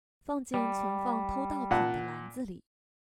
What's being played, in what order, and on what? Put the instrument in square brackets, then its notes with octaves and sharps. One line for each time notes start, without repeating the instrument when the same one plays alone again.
[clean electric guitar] G3
[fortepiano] A#2 F#5 A5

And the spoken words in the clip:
放进存放偷盗品的篮子里。